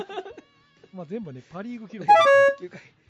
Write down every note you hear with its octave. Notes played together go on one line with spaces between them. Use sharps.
G#5
E5
D6
C#5